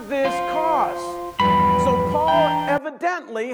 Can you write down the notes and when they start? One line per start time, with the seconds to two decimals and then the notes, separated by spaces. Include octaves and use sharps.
0.25 F4 C5 F5
1.40 E2 G2 F3 G3 B4 B5
2.28 E3 D4 G5 A#5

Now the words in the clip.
this cause. So Paul evidently